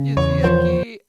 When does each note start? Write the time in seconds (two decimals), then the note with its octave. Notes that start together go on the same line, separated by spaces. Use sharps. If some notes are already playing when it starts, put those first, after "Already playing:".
Already playing: C#3
0.17 E2 C#5
0.44 F3 C5